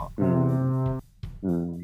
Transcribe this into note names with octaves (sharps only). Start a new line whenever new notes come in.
C3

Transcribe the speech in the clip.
うん。うん。